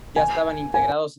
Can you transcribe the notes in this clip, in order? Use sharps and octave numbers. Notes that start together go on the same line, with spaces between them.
G#5
G#5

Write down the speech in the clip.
ya estaban integrados